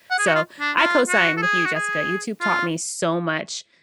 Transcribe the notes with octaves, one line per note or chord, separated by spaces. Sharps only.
F#5
G#4
F#4
F4
D4
F4
F#4
A4
G#4
F#4
G#4
F4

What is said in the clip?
So I co sign with you, Jessica. YouTube taught me so much